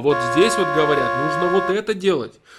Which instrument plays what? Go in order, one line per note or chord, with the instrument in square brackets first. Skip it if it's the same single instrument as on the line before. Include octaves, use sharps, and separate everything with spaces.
[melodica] F4 C#5